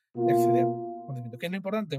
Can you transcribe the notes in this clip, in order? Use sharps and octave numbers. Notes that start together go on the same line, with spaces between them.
B2 A#3 F4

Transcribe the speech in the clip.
de acceder conocimiento. ¿Qué es lo importante?